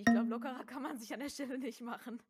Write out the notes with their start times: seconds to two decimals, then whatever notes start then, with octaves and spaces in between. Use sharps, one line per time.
0.07 A#3 A#6